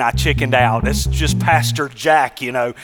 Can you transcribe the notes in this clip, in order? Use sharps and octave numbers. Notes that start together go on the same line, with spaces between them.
C2
A#2
A#2
C2 G#3
C2
A#2 F#3
A#2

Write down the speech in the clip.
I chickened out. It's just Pastor Jack, you know.